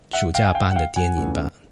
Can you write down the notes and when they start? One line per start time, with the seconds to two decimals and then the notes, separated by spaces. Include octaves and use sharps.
0.13 E5 F#5
0.34 F5 G5
0.45 G#5
0.55 F5 G5
0.71 F#5
0.76 F5 G5
0.96 F#5 G#5
1.17 E2 C#3 F3 A3